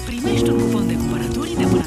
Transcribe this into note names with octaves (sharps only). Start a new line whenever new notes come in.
A#2 A#3 C#4
A#2 F#3 C#4